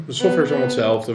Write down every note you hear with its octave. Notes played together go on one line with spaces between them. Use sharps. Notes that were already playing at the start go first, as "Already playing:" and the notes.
B3
B3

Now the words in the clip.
De software is allemaal hetzelfde.